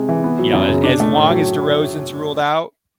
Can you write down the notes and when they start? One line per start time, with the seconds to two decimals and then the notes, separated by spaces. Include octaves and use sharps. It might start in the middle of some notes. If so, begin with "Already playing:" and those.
Already playing: C3 G#3
0.09 E3
0.24 B3
0.39 F#3
0.54 F#2
0.68 C#3
0.84 D4
1.00 A3
1.14 A2
1.30 F#3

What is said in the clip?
You know, as, as long as DeRozan's ruled out,